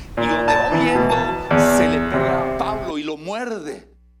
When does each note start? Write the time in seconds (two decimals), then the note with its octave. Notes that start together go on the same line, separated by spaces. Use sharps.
0.17 A#2
0.48 A5
0.72 E3
0.95 B2
1.10 A5
1.51 E2
2.14 C3